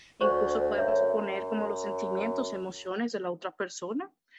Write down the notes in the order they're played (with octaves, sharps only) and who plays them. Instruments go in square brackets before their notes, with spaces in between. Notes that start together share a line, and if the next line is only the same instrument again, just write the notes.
[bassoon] D2 [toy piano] D4 C5 C#6
[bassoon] F#2 [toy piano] C#5 E5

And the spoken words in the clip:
incluso podemos poner como los sentimientos, emociones de la otra persona